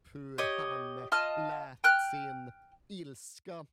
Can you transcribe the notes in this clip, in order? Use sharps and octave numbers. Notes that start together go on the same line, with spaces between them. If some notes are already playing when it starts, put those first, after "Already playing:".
G4 C#5 D#5
F4 D#5 A5 F6
G5 F6 F#6